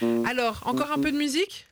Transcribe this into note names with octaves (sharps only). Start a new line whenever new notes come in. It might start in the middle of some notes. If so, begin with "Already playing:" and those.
A#2
C3
C#3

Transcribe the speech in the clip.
Alors, encore un peu de musique?